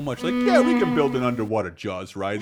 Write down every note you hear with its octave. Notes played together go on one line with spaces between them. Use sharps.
B3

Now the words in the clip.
much. Like, yeah, we can build an underwater Jaws ride.